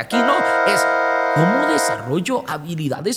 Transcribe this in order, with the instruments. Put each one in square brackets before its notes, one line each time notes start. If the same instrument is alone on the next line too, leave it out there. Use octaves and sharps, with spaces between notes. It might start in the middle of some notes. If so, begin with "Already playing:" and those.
[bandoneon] E4 A#4 C5 D#5 F5 F#5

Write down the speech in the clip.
aquí no, es ¿Cómo desarrollo habilidades